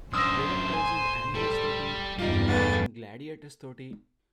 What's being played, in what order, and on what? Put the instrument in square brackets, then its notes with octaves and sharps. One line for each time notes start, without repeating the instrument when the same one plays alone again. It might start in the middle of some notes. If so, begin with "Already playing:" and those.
[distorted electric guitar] F#2 D4 [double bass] A2 [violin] C5 [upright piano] D#6 E6 A#6
[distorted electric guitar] G#5
[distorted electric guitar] G3 [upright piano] A4
[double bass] E2 G2 [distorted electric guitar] G3 D5 [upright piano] D#4 F4
[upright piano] B1 B3 B4 [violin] A3 A6